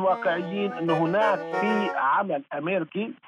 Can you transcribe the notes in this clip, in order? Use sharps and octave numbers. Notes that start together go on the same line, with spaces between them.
A#3
D4
E3
B3
E3
E3 B4 D5
D4
D4 A#4 C#5
E3
F#3 F#4 A#4
F#3
C#4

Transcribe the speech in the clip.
واقعيين انه هناك في عمل أمريكي